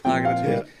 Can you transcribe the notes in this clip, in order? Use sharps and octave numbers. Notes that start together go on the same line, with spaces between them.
A#2 F3 C4 G5
F5
G3 A#3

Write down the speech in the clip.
frage, natürlich, ja.